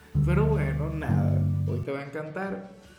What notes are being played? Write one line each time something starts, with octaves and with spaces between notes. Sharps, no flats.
D2 D3 G3
G2 D3 F#3 A#3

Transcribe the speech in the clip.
Pero bueno, nada. Hoy te va a encantar